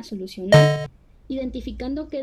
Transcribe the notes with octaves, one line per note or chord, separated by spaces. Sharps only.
D3 D#5